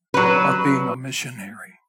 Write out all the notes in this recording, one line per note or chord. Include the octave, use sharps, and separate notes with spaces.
F#3 B4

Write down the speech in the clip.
of being a missionary.